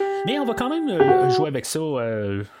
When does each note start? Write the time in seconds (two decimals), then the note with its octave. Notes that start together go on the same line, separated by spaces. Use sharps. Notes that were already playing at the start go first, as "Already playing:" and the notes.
Already playing: G4
1.00 G4
1.08 F#4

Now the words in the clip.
Mais on va quand même euh, jouer avec ça, euh,